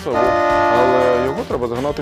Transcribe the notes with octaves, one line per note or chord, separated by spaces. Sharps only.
D4 F4 D#5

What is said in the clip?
совок. Але його треба загнати